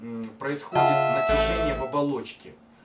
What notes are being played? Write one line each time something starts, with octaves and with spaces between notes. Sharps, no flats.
C#3 F4 D#5 E5 F#5 A5
A1 A3